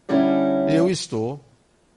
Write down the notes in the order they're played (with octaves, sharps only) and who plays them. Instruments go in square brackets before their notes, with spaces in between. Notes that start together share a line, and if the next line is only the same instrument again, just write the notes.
[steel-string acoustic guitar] D3 G3 C#4 D#4 E4